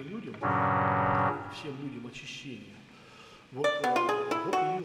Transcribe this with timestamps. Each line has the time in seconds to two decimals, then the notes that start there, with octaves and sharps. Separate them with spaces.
0.42 G2 A#2 C#3 F#3 C#4
3.64 D5
3.84 B3
3.96 F4
4.09 G#4
4.31 E4
4.53 F#4